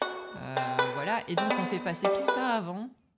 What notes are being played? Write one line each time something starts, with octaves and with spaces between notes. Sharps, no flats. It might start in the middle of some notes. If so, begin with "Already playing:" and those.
F#4
C4
B4
C4
B3
G3
B4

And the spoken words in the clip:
voilà. Et donc on fait passer tout ça avant,